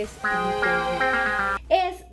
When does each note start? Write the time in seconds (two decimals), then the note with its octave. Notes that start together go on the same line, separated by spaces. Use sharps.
0.24 G#3 G#4 C5 G5
0.62 A#3
1.00 C4
1.13 A#3
1.26 G#3
1.39 G3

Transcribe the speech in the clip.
es el otoño. Es